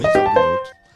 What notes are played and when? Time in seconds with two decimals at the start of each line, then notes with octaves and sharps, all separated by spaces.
0.04 D#5
0.15 G4
0.26 A5
0.36 C5